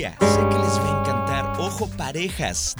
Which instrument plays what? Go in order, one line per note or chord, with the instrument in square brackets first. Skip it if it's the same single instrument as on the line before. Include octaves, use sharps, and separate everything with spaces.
[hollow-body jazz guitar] C#2 G2 [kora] G3 G#3 [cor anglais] C#4